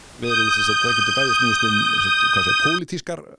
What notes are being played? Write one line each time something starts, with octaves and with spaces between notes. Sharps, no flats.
D#6 G6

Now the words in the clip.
verið það getur bæði snúist um sé, pólitískar